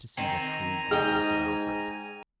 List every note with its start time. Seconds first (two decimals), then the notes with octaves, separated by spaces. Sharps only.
0.17 D#3 C4 G#5 A#5
0.91 G#2 G#4 D#5 G5